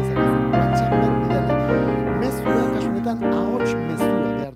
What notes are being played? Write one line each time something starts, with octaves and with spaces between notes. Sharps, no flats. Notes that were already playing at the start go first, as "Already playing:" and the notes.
Already playing: C2 G4
A#2 G3 C4 D#4
C2 F4 F5
F4 F5
A#2 G3 C4 D#4 G#4
G#4
C2 F4 F5
D4 D5
A#2 G3 C4 D#4 A#4
G#4
C2 G#4
A#2 G3 C4 D#4
A#2
G3 A#3 D4
A#2 A#4
G3 A#3 D4